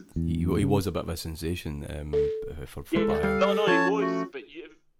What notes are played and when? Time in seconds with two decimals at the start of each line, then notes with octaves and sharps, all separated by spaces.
0.16 E2
0.62 C#3
2.13 A4
2.96 G#3 A4
3.23 G3 F5
3.67 F3 C#4 C#5 A5
4.00 A3 F#4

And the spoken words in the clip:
he he was a bit of a sensation um, for for Yeah, Bayern. no, no, he was, but you,